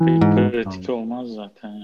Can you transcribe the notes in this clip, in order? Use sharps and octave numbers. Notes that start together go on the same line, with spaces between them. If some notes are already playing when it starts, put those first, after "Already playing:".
Already playing: E3
G#2